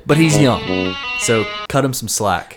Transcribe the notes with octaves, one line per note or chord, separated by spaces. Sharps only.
A3
C#4
G#2 B3
A3
F#2 B3
C#4
B3
G#3